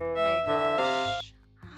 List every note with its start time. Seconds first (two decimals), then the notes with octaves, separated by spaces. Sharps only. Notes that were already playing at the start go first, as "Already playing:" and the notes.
Already playing: E3
0.16 E5
0.47 D3 E5
0.78 C3 F5